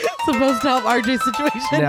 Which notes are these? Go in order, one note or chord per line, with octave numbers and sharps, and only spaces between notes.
C#6
A#5
C4
E5
E6
B4
D5
G6
E6
A5
A5
C6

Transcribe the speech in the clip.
supposed to help RJ's situation No.